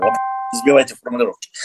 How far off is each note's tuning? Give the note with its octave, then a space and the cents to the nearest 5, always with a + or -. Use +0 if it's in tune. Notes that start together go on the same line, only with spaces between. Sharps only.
G5 -10 C6 +0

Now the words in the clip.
Да. Сбивайте формулировки.